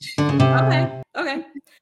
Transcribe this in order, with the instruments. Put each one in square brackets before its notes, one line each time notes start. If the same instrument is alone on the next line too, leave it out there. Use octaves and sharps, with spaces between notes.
[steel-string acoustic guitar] D3
C#3
C3